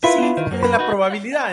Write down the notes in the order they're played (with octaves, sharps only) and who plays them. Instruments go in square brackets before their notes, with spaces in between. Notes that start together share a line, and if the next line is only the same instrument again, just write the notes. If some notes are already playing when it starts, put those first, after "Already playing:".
[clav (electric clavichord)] E4 F4 B4 [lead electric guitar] E5
[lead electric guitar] B3 D4
D#3
F#2 A#3
[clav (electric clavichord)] B4
[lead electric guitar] D#4 F#4